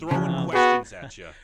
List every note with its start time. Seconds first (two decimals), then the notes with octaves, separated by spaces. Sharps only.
0.11 C#3 E3 F3
0.53 B3 F#4 G#4 G5